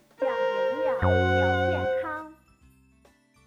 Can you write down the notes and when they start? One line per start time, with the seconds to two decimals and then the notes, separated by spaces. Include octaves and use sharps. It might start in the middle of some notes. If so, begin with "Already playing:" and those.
0.22 A#4 C5
1.02 F#2 F#5